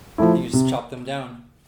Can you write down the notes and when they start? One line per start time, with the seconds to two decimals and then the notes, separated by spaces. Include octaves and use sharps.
0.18 F3 A3 E4
0.53 C3